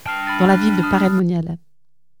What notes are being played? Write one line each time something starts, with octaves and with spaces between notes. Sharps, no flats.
D4 G5 A5 F6 C7
B5 F6 A6
F#6
D#6 F6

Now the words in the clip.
dans la ville de Parelmonial.